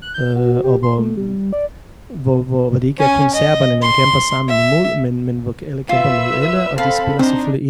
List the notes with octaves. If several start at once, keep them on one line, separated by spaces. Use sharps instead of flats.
F#6
G6
F#4
G4
C6
A3
G3
D5
C#4 G#5
D#5
C6
E5
F4 B4 E5 E6
C4 A4 F5 B5
C4 D4 D#4 C5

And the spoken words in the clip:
øh, og hvor hvor, hvor, hvor det ikke er kun serberne, man kæmper sammen imod, men, men hvor alle kæmper mod alle, og de spiller selvfølgelig